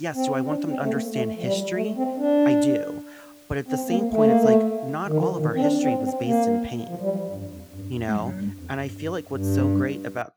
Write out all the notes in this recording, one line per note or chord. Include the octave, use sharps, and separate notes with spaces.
C4
D4
C4
A3
A#3
A3
F3
G3
A3
C4
D4
C4
A#3
A3
A#3
A3
D#3
F3
D#3
C4
D4
C4
C4
A#3
F3
G3
F3
G2
F2
G2
F2
G2
G2
F2
G2
G2
G2